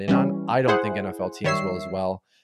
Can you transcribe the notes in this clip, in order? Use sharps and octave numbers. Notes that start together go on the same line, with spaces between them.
E3 G3 C#4
E4 G#4 C5 F#5
D#3 G3 C#5 E5 E6 C7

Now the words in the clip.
in on, I don't think NFL teams will as well.